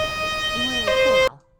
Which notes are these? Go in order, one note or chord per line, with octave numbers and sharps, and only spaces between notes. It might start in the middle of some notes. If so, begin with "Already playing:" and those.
Already playing: D#5
C5